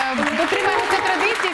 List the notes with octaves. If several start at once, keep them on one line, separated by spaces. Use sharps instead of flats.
D4
D#4
B4
G#4
A#4
F#4
G#4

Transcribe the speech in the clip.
дотримаємося традиції.